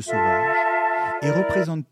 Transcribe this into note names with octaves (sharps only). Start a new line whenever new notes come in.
F4 A4 E5 A5
E4 A#4 D5